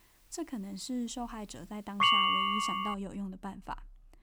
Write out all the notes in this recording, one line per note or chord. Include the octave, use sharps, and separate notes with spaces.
C#6 D6 C7 C#7 F7 F#7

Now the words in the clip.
这可能是受害者在当下唯一想到有用的办法。